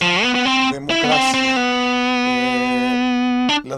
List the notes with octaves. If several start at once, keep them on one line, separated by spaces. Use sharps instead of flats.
F3
B3
B3
C4
E4
B3
C4
C4
B3
D4